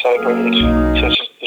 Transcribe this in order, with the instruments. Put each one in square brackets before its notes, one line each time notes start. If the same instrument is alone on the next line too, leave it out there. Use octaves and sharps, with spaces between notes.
[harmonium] F#2 G#4 F5 [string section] A#3 [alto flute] A4
[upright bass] B1 [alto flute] D#4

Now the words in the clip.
celebrated to, to